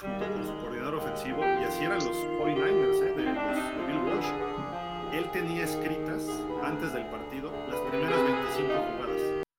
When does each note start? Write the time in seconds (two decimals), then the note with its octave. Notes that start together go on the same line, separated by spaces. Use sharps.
0.03 D#2 G3
0.19 G#3
0.23 G3
0.34 D#3
0.45 G#3
0.65 D#3
0.96 D#2
1.27 F2 F4
1.41 G4
1.55 D#3 F4
1.90 D#3
2.21 D#3
2.41 F4
2.52 D2 G4
2.83 D2
3.14 C3 D#4
3.26 C4
3.35 D4
3.46 C3
3.56 D#4
3.76 F3 F4
4.07 D3 G#4
4.16 B4
4.25 G#4
4.38 D3 G#4
4.70 F3
5.01 D#2
5.32 D#2
5.64 D#3
5.94 D#2
6.25 D2 G#4
6.46 B4
6.56 D2
6.67 G#4
6.87 D2
7.19 D3
7.50 D2 G#4
7.70 B4
7.81 C3
7.92 B4
8.08 G#4
8.12 C3 B4
8.33 G#4
8.43 D2
8.53 G4
8.65 D#4
8.74 D#2 F4
9.05 D#3 G4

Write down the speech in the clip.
junto con su coordinador ofensivo, y así eran los 49ers ¿eh? de, los, de Bill Walsh, él tenía escritas antes del partido las primeras 25 jugadas,